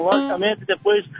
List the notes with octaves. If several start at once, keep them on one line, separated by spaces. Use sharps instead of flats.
C#4